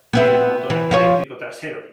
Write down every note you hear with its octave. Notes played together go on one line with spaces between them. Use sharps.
B3 C4 E4
E3
F3 F4 C#5